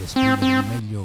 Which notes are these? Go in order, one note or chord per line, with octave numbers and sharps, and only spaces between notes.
C4
C4